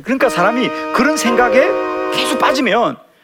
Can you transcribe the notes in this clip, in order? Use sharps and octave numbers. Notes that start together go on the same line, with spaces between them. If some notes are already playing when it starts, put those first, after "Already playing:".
D#4 A#4 D#5
F#4 C5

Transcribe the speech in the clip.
그러니까 사람이 그런 생각에 계속 빠지면